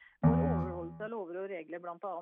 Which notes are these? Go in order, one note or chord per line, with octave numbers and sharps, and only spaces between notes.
E2